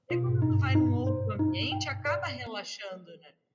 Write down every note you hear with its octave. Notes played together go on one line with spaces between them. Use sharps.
B2 F4
G#2
G2 D#4
D#4
C5
D#4
G5
D5